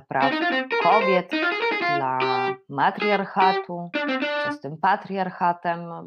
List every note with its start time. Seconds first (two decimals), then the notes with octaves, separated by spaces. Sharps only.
0.22 C4
0.32 D#4
0.42 F4
0.52 C4
0.72 A#4
0.82 G#4
0.92 A#4
1.02 C5
1.33 D#4
1.42 F4
1.52 G#4
1.62 A#4
1.72 G#4
1.82 F4
2.22 G4
3.02 G#4
3.42 G4
3.95 D4
4.08 C4
4.22 D4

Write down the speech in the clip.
praw kobiet, dla matriarchatu, co z tym patriarchatem,